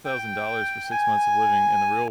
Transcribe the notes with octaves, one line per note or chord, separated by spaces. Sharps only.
G5
G#5